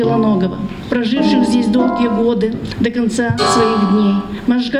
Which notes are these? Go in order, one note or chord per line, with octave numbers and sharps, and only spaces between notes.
C#3 F4
G3 G#3 D4 D#4
C4 E4 F4 F5
G2 E3 D4 G#4 F#5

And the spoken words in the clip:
Белоногова, проживших здесь долгие годы до конца своих дней. Можга–